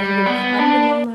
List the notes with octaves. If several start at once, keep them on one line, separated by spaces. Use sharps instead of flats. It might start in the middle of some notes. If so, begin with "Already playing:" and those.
Already playing: G3
B3
D4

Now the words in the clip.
den Geruch angenommen